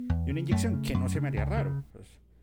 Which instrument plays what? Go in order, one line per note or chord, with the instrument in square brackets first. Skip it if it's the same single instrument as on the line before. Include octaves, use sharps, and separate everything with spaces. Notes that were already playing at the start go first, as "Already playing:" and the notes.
Already playing: [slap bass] B3
E2
C#3
F#2 A3
C#3
F#2
C#3
C#2
C#3